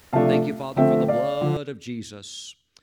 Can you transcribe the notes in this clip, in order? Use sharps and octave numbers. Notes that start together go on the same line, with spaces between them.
C3 F3 A3 D4 F5 A5
D3 F3 A3 C4 E5 G5
D5 F5
D3 F3